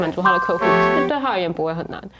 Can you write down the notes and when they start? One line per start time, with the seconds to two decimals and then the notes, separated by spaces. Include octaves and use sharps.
0.25 C6 D6 G6
0.61 F3 A3 B3 G4 C#5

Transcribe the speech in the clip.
满足他的客户，这对他而言不会很难。